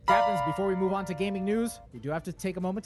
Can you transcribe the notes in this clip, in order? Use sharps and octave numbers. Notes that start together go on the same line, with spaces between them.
D5 F5 A#5 B5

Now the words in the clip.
Captains, before we move on to gaming news, we do have to take a moment